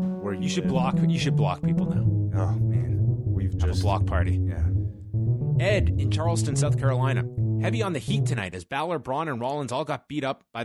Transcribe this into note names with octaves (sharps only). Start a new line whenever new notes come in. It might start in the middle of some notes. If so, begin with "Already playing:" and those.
Already playing: F#3
F#3
E3
F#3
E3
D3
E3
F#3
E3
A2
G#2
G#2
A2
A2
B2
G#2
A2
B2
G#2
F#2
F#2
E2
F#2
G#2
F#2
E2
F#2
E2
F#2
G#2
A2
B2
D3
B2
A2
E2
F#2
G#2
A2
C#3
B2
B2
A2
C#3
B2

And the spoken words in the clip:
where you. You should block. You should block people now. Oh man. We've Have just a block party. Yeah. Ed in Charleston, South Carolina. Heavy on the heat tonight as Balor, Braun, and Rollins all got beat up by